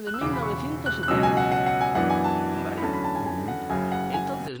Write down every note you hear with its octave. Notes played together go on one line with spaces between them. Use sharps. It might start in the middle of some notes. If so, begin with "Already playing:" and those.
F#6
E6
E1 E2 C#3 E3 D6
B5
C#6
F#6
F#6
C#2 B2 F#3 C#4 E6
G#5
F#5
F#5
F#5
G#5
F#2 E3 B3 D4 F#5
G#5
A5
B5
E2 D3 F#3 A3 C#4 A5
B5
A5
G#5
G#5
F#5
F#1 F#2 C#3 F#3 G#5
F#5
G#5